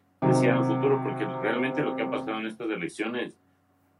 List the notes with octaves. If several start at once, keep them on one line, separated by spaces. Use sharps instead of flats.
C3 D#3 F#3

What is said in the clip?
decían el futuro, porque realmente lo que ha pasado en estas elecciones,